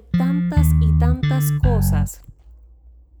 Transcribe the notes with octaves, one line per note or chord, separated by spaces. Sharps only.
F3
D#2
D3
F#1